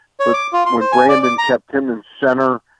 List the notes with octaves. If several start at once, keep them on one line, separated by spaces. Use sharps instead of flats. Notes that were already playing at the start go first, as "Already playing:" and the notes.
C#5
D6
F4
C6
C5
G#5
D5
D6
A#5